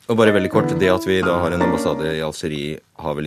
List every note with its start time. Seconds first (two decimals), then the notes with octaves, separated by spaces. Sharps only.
0.23 D#4 D#5 A6
0.52 E2 D3 E3 B3
0.83 E4
1.22 F#1 D#6 F6
1.60 A#3 C#4 D4 A#5 A6